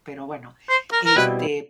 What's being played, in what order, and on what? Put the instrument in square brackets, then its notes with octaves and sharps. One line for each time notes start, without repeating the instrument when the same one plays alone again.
[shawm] C5
A#4
A#4
[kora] B2 G3 C4 E4 [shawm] B4